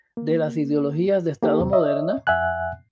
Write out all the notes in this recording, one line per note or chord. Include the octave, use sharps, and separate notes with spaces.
A#3
A#3 D#4 G4 A4
E2 C3 C4
C#5 D#5 E5
F2 E5 F#5 G#5 F#6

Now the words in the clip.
de las ideologías de Estado moderna,